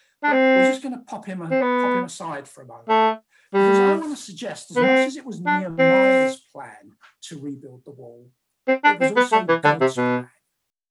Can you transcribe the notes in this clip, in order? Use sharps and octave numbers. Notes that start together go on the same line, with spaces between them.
D4
C4
C4
B3
A3
G3
B3
C4
D4
C4
C4
D4
C4
B3
A3
E3
D3
C3
B2